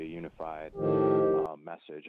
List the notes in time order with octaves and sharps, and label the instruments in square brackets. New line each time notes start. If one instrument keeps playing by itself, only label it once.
[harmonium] A2 D#3 F3 [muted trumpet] G4